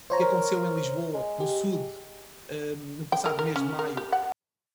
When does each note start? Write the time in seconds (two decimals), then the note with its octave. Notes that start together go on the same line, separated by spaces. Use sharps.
0.10 F3 C5 C#5 A#5
0.22 A#4
1.14 G#3
1.40 G4
3.12 G5
3.26 A#4
3.39 A#4
3.56 C#4
3.79 A#4
3.97 G4
4.12 F#5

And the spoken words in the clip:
que aconteceu em Lisboa, no Sud, no passado mês de maio,